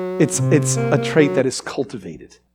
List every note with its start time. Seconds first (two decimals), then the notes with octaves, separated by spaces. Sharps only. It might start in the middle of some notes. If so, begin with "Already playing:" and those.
Already playing: F#3
0.35 C3
0.76 A#3
0.97 A#3
1.18 F#3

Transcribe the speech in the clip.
it's, it's a trait that is cultivated